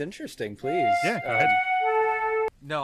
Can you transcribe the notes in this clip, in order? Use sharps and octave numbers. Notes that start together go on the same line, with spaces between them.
F5
F#5
A4